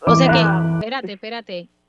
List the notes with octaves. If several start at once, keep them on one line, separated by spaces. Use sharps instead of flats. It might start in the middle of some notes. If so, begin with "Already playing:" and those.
E3 D6
F#6